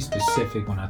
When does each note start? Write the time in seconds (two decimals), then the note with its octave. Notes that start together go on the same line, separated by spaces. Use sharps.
0.12 D#5
0.20 A#5
0.28 A#4
0.36 G#4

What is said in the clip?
specific when I